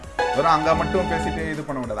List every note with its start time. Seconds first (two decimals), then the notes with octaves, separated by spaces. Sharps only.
0.19 B4 F#5 G#5 A5
0.72 E1 D2 G#3 D4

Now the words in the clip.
வெறும் அங்கே மட்டும் பேசிட்டு இது பண்ண முடியாது.